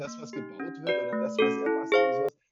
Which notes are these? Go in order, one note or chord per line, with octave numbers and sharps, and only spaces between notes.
A#3
D#4 G4
C#4
F#4 B4 D5
A3
C#4 F#4 A4
E4
G#4 C5 F5